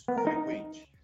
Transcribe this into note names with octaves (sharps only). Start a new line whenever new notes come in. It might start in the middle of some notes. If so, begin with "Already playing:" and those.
B3
A#4
D#4